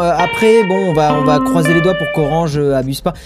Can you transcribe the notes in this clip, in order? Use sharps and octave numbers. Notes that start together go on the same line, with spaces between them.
A#4
C4
D5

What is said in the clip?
euh, après, bon, on va, on va croiser les doigts pour qu'Orange euh, abuse pas.